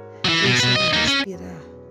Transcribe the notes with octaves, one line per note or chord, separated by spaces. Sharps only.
E3 F#3
B2
B2 B4
C2 D#5
A#3 D#4
C#4